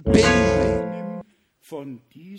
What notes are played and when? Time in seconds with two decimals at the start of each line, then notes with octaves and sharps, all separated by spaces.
0.06 C2 F#2 A2 A#3
0.23 F3 B4 C#5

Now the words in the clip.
pays